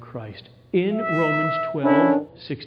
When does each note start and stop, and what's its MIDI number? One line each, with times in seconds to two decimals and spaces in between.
0.91 1.75 76
1.83 2.17 50
1.83 2.17 51
1.83 2.15 61
1.83 2.17 62
1.83 2.10 64